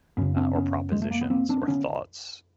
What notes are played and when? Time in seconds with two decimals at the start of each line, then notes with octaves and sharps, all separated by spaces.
0.17 F#2 C#3 B3 C#4
0.36 C4 D4
0.55 B3 C#4
0.92 G#3
1.02 A3
1.11 A#3
1.21 B3
1.30 A#3 C4
1.49 C4 D4
1.62 D4
1.68 D3 B3 C#4